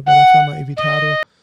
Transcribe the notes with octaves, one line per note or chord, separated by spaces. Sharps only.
F#5
D#5